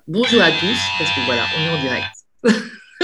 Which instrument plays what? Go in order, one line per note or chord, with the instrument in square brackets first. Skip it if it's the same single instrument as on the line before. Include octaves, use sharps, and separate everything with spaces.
[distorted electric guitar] G5 A5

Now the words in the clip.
Bonjour à tous, parce que voilà, on est en direct.